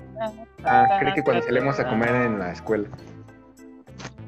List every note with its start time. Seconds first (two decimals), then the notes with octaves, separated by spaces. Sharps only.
0.67 G5
1.26 A#4
1.60 G#3
2.07 B2